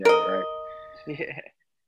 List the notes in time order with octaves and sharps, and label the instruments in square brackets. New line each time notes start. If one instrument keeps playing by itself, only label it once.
[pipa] A#4 D#5